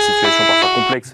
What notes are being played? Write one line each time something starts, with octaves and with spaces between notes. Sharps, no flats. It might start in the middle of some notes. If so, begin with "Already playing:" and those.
Already playing: G#4
E4
F#4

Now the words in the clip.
situation parfois complexe